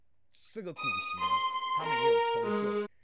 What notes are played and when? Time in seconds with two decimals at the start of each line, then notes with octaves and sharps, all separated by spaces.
0.78 D#6
1.19 C6
1.82 A#4
2.43 G#3